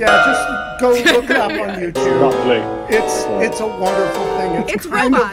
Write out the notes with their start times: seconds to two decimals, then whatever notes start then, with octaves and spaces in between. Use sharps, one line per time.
0.07 D#5 F5 F#5
1.95 C3 F3 C4 D4 G#4 A#5
2.31 F2 A2 B3 D4 G#5
2.92 A#3 B3 D4 D#4 F#4 A4
3.52 A#4
3.86 E4 C5 D5 F5 G5
4.14 D#2 F#3 A4 A#4 F#5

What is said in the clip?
yeah, YouTube. just go look it up on YouTube. Lovely. It's Okay. it's a wonderful thing. It's, It's kind robots.